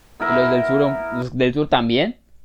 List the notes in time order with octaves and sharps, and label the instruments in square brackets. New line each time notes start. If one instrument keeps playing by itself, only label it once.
[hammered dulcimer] B3 E4 A#4 E5